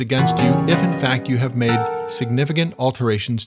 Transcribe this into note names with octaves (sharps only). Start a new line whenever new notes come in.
E2 A#2 F#4 B5
C#3 G3 C#4 G#4
G3 F4 B4 D#5
D#5
A4 A#4 F#5 G5 A5 A#5